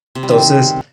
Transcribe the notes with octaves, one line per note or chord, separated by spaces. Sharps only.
C3
G3
D#3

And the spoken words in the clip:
Entonces,